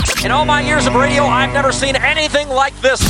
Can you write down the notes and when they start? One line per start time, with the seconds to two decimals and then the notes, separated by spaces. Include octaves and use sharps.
0.19 B2 B3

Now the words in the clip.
In all my years of radio, I've never seen anything like this.